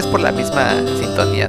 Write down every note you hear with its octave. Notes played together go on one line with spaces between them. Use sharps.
G2 C4
G2
E3
G2 D4
G2 B3
E3 C4
G2 D4
G2 E4